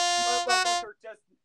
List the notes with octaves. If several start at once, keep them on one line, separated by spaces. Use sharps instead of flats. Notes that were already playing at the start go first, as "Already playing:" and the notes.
Already playing: F4
F#4
F4